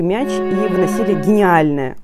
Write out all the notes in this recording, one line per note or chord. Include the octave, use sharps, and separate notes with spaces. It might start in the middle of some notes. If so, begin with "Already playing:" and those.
G#3 F#4 C#5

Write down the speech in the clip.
мяч и выносили гениальное